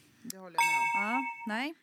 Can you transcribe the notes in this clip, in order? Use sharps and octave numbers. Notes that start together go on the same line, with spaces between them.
A#5 C#7 E7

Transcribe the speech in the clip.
det håller jag med om. ja, nej.